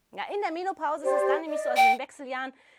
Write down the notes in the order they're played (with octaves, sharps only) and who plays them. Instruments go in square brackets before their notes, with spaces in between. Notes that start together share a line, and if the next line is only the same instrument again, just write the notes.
[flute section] G4 C5 D5
D5 D#5
[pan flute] G5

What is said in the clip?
Ja, in der Menopause ist es dann nämlich so, also in den Wechseljahren,